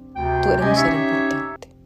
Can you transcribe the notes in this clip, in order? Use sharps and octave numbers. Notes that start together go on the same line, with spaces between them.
D2 C3 G5
C3 G#3 C#4 G4 D#5 G#5
C#4 D#4 G4 C#5 E5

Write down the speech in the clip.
tú eres un ser importante